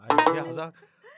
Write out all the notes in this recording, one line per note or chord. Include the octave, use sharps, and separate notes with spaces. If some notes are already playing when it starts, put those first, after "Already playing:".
D3
D#4
E3